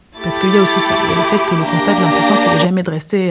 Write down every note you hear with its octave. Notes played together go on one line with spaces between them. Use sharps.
A3 E4 G4 A6
A#3 D4 G4 A#6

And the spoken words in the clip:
Parce qu'il y a aussi ça. Il y a le fait que le constat de l'impuissance, il n'est jamais de rester